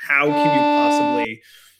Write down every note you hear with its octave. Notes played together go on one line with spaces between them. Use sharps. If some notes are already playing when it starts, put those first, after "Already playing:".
D4